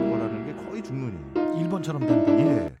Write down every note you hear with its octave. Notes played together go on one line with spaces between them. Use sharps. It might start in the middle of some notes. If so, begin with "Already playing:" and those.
Already playing: C#2 B2 G3 A#3 E4 F#4
D#4 F4
D#4
D4 E4
D4 E4
D4